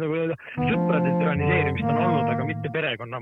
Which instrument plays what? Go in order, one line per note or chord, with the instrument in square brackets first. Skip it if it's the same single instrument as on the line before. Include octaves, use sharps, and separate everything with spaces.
[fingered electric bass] F1 D#3 [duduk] B3
[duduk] F3 [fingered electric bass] A3 D4
[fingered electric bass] F#2 [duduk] D3
[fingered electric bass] A2 D#3 A3 [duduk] A#3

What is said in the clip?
nagu sõprade türaniseerimist on olnud, aga mitte perekonna